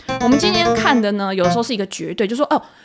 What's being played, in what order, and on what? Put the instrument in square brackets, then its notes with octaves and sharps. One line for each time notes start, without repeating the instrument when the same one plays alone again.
[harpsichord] C4
B3
A3
G#3
A3
A#3
A3
F3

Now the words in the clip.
我们今天看的呢，有的时候是一个绝对，就说哦，